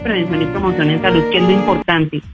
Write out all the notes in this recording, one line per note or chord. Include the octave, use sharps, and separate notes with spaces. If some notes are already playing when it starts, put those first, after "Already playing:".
Already playing: B2 F#3 D4
F4
D#3 A#3 D4 F#4
A#4
D3 F3 A#3 D4 G#4